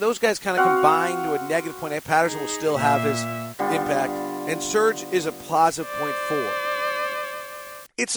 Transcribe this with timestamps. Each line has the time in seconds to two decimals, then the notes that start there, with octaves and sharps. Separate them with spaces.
0.57 C4 F#4 F5 F#5
2.21 D#4 G#4
2.74 A#2 E5
3.59 D3 G3 B3 F4
5.85 C5 D5